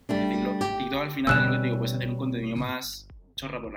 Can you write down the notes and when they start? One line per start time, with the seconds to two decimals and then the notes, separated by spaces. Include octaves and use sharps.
0.09 G3 A3 D4
0.61 G4
1.27 B2 G3 B3 C#4 E6 F#6 E7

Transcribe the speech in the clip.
decirlo. TikTok al final es lo que te digo, puedes hacer un contenido más chorra, por